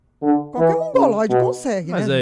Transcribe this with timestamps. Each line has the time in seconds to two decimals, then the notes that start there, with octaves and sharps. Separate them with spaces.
0.22 D3
0.58 E3
0.94 C#3
1.30 B2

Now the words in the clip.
qualquer mongoloide consegue, Mas né?